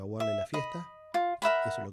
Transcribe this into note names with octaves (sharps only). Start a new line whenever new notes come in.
E5
D#5 B5
F4
A#4 E5 F#5 B5